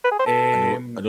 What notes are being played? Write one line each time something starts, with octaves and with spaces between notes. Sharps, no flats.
B4
G#4
C5
A4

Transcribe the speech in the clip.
אה, אני- אני